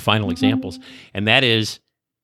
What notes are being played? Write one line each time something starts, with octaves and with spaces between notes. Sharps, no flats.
A3
B3
C4